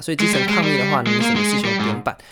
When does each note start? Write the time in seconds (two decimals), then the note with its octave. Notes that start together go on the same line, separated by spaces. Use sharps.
0.20 G#3
0.34 G3
0.49 G#3
0.63 G3
1.07 G#3
1.21 A#3
1.36 G#3
1.65 G3
1.80 G#2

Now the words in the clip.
所以基层抗命的话，你什么事情都不用办。